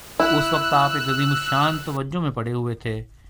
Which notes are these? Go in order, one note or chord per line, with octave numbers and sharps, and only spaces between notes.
E4 E6 F#6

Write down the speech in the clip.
اس وقت آپ ایک عظیم الشان توجہ میں پڑے ہوئے تھے۔